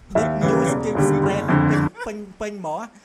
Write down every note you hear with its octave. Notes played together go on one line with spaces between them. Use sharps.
D#2 E5
C#3 E3 G3
E1
D#2 D3 G3
F#1
F2 D3